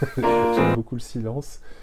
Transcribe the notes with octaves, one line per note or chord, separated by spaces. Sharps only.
A#3 D4 F4 A#4
E3 G#3 C4 F4 G#4